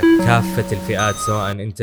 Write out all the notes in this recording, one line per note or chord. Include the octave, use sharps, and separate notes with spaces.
E4
F#3
D#6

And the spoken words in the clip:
كافة الفئات سواء أنت